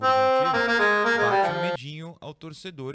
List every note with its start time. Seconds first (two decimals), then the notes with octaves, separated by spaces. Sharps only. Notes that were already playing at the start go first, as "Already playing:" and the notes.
0.03 C4
0.44 C4
0.54 A#3
0.67 A#3
0.79 G#3
1.05 A#3
1.18 G#3
1.31 G3
1.43 F3